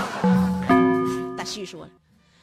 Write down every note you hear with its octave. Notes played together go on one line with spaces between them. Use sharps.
F#3
C4 F#4